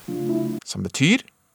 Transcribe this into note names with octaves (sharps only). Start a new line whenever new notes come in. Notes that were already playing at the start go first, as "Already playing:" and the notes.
C#3 F#3 A3 D4 F4
E4